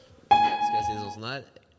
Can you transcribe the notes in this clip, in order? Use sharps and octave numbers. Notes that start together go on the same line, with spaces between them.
G#5